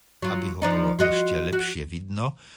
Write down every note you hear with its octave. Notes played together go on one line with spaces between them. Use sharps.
F#3 F4
F3 D4 D#4
F4 F#4 D#5
F#4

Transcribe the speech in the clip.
aby ho bolo ešte lepšie vidno,